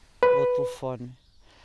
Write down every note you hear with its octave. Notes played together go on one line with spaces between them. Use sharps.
B4